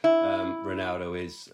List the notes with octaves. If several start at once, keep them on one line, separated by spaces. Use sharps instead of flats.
E4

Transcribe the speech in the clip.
um, Ronaldo is.